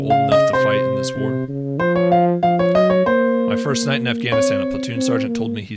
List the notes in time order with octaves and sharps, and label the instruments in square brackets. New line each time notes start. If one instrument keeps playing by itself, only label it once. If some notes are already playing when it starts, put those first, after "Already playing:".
Already playing: [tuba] C#3
[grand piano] F5
D#5
[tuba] C3 [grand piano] C5
[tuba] C3
C#3
[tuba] F3 [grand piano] C5
[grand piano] C#5
F5
[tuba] F3 [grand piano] F5
[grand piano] C#5
[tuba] F#3 [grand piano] D#5
[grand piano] C#5
[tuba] A#3 [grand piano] C5
[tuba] A#3
[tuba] C4 [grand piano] C#5
[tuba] C4
A#3